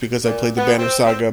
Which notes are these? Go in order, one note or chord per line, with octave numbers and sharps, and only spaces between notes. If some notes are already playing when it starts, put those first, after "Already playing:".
A#2
B3
C4
C4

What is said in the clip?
because I played the Banner Saga,